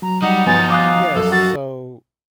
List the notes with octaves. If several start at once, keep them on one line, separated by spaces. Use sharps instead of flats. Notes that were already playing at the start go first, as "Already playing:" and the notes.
F#3 A#5
G3 D#4 F#5
G2 F3 B3 F#4 G#5 A6
F5 D6 D#6 F#6
F#2 A4
F#4 A6